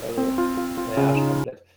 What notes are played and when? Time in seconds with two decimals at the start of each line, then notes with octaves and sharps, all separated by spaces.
0.18 C4
0.38 F4
0.57 F4
0.77 F4
0.97 C#3
1.16 D#4